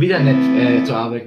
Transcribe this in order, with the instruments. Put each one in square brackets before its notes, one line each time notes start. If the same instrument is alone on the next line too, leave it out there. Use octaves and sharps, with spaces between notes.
[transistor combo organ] E3 A3 B3 [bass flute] C4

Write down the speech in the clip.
wieder Net äh, zur Arbeit